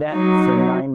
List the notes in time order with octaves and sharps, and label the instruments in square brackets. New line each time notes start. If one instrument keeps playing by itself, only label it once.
[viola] F#3 D#4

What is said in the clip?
that for nine